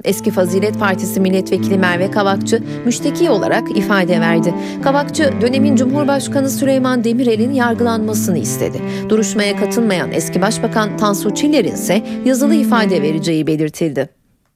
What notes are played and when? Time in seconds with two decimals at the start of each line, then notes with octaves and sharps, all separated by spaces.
0.11 A2 A4
0.48 C5
0.79 A4
0.84 G4
1.20 E4
1.56 A2 E4
1.63 D4
1.71 C4
1.80 D4
1.92 C3
2.28 A2
2.64 D3
3.00 E3 E4
3.13 D4
3.25 E4
3.72 G3
4.08 A3
4.15 A4
4.25 G4
4.35 E4
4.44 G3 D4
4.80 E3 C4
5.16 G2 A3
5.35 G3
5.53 A2 G3
5.70 A3
5.89 C3
6.25 A2
6.61 C3
7.34 A2
7.70 G2
8.05 A2
8.42 C3
8.78 G3
9.14 G3
9.50 G3 G4
9.86 E3
10.90 D4
10.94 E4
11.25 C4
11.30 D4
11.66 G3 C4
11.78 A3
11.89 C4
12.02 A3
12.39 A3
12.74 G3